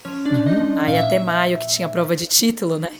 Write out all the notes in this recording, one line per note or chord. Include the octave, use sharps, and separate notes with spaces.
F3 C#4 C#5
D4 D5
F3
D#4 D#5
F3
A#2 F5
E5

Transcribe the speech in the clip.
Uhum. Aí até maio, que tinha prova de título, né?